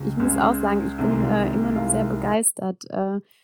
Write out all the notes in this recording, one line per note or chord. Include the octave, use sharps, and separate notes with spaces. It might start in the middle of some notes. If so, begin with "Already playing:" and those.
Already playing: C#2 C#3 G#3
C#2 C#3 G#3
C2 C3 D#3 G#3
C2 C3 D#3 G#3 F5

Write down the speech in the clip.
Ich muss auch sagen, ich bin äh, immer noch sehr begeistert, äh,